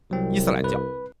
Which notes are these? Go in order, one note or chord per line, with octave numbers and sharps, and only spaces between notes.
C2 F#3 C4
B4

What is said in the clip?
伊斯兰教，